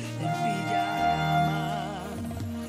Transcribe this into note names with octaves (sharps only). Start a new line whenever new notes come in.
D#3 F5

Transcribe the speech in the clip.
en pijama.